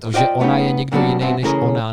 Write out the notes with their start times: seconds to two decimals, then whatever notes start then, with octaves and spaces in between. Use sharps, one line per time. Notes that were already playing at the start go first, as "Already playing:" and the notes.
0.14 F4 C5 D5 D#5 F#5 G5
0.40 A3 B3 C#4 D#4 G4
0.92 A#2 F#3 G3 B3 D4 F#4
1.21 G2 B2 B3 C4 E5
1.43 C#3 E3 A3 C#4 G#4 A#4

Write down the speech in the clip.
trošku. že ona je někdo jiný než ona